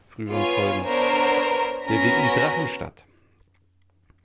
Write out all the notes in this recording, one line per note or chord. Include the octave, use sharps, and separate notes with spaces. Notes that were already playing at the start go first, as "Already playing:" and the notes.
B3 F4 C#5 F5 G#5
B3 D4 A#4 C5 C#5
B3 C#4 F#4 A#4 A#6 B6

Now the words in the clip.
früheren Folgen, der Weg in die Drachenstadt.